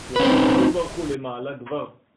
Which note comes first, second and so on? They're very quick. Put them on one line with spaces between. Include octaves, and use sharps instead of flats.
B4 C#4 C5 C4 D#4